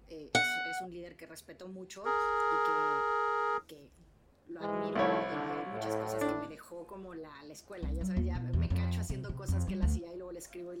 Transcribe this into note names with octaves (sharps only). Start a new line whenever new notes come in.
F#5
G#4 A#4
G#2 E3 G#3
C2 D#3 F3 A3 E4 C#5
D3
A2
D4
C2
F#3
D#2
B2
E2
F2
C3
C3
F2
G3
D2